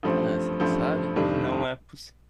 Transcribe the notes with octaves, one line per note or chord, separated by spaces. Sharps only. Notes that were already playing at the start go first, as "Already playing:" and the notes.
A1 G2 F3 A3 C4
A1 G2 F3 A3 C4
F1 F2 D#3 G3 D4